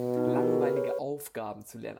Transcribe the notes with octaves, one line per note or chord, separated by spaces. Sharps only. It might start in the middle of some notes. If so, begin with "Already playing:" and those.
Already playing: B2
D#4
E4
G4
A#4
G#4
B4
C#5